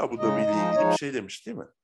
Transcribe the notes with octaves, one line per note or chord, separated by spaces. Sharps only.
C#3 G#3 D#4 D#5
F3 G#3 D#4
F3 G#3 D#4 C#5